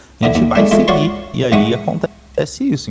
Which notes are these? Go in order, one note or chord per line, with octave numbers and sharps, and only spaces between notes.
D2 D3 E3
D#2
D#3 G#3 A3 D4
E3 G#3 A3 F4
F4 F#4 C#5 D5 C6 C#6
A1 G#3 E5 F#5 C#6 D#6